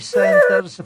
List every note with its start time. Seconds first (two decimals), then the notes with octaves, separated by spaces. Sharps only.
0.13 B4
0.23 E5
0.33 D5
0.43 B4